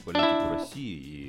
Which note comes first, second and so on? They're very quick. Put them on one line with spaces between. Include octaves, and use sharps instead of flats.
D4 E5 E4